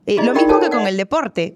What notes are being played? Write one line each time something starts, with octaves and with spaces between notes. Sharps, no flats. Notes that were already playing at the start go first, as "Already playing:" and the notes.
E4 F4 G#4 D5 D#5
D#4 G4 A#4 D5 G5 B5
A4 A#4 C#5 A5
D5 F#5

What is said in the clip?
Eh, lo mismo que con el deporte.